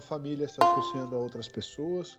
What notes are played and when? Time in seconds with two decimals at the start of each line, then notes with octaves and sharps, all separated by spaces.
0.61 F4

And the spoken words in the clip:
família se associando a outras pessoas,